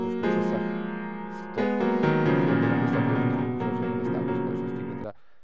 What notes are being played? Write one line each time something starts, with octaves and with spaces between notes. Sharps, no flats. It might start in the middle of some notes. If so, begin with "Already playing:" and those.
Already playing: F#3 A#3
F3 G#3
G#3 B3
F#3 A#3
D#3 F#3
C#3 F3
A#2 C#3
A#2
B2
A#2 C#3
A#2
B2
B2
F#3 A#3
F#3 A#3
C#3 F3
F#3 A#3